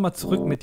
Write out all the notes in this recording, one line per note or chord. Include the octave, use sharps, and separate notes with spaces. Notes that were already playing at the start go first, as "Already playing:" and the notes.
F2 C3 G3